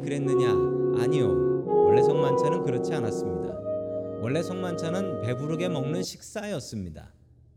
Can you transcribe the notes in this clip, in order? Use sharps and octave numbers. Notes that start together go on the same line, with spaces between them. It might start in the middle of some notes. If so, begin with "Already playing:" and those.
Already playing: C#3 F3 B3
F#4
F#4
F2 D#3 F#3 G#4
B4
G#2 F#3 A#3 C#4 D#5
D#5
B2 A#3 C#4